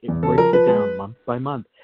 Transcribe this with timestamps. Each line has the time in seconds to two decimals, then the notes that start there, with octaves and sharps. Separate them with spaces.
0.08 E2
0.23 C#3 A4
0.38 F3 A#4
0.53 F3 B4
0.68 G#3